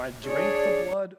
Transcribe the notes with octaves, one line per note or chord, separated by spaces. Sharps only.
D4 G#4 C#5 D5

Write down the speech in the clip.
I drink the blood